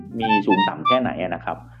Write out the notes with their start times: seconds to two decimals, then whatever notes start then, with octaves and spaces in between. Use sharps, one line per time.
0.22 G5
0.28 A5
0.49 A5
0.56 A#5
0.85 D6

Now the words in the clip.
มีสูงต่ำแค่ไหนอะนะครับ